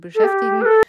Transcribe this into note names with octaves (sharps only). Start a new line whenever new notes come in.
A4
G4
B4
A4